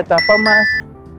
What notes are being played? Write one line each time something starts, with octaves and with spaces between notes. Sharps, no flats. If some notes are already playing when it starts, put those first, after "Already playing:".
B6
A6